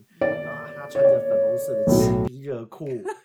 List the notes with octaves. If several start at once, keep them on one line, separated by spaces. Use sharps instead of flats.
D5
C#5
D5
B1 A2 F#3